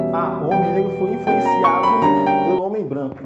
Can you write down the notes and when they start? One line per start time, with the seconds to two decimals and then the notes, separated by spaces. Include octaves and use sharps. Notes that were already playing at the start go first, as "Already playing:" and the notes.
Already playing: E2 B2 G3 C#4 E5
0.51 E2 B2 G3 B3 G5
1.26 B2 A#3 C#4 G5
1.45 A#5
1.64 C#6
1.83 B5
2.02 D2 D3 G3 A#3 C#4 A#5
2.26 G5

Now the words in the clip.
Ah, o homem negro foi influenciado pelo homem branco.